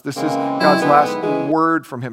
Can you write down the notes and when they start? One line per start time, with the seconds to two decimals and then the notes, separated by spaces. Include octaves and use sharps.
0.16 C#3 E3 G#3 A#3 C4
0.60 F#3 E4
0.81 D3 B3
1.07 G#2
1.22 E3 G#3